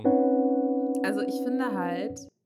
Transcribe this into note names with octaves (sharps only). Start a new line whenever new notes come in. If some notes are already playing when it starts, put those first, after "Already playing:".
C4 C#4 D#4 B4 C#5 F#5